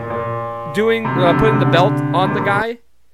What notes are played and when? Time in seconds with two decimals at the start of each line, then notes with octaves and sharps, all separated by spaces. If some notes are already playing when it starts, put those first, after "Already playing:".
Already playing: A#2
0.10 A#2
1.05 C3
1.15 D3
1.26 C3
1.37 D3
1.48 C3
1.65 D3
2.25 C3
2.31 A#2
2.39 C3